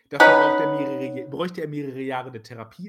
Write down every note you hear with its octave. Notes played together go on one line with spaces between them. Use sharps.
C#4 D#4 B4 F#5